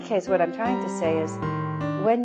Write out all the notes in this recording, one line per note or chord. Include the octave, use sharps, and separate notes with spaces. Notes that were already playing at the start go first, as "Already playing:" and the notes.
Already playing: F3
C4
G3 A#5
A2
D#3 C6
D4